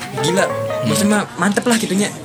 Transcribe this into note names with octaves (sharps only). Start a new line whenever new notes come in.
A4
A#4
C5
A2 C#5
D#5
A3 C#5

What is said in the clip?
gila maksudnya mantep lah gitunya.